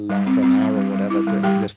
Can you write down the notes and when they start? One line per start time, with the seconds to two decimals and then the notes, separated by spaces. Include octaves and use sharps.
0.10 G3
0.27 C4
0.43 C4
0.60 G3
0.76 G3
0.94 G3
1.10 E4
1.27 G3
1.43 G3 G4 G5